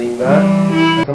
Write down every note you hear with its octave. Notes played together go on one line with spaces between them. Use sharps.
E3 G3
E4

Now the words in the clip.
این ور اصلا